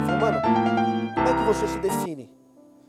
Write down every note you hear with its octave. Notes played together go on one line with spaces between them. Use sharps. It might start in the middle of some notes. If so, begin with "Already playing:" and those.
Already playing: E2 D3 A3
F5
F5
E5
A2 F3 A#3 A5
G5
F5
G5
C2 C3 E3 A5
A#5
A#5
A#5
D3 G3 A#3 A#5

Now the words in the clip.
Eu falei, mano, como é que você se define?